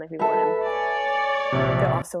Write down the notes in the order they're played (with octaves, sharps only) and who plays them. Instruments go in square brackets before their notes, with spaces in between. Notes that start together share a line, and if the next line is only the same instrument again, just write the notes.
[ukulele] A4 B4 [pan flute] E5
[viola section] C#5 D5 [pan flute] G#5
[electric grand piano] A#1 C3 [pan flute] E5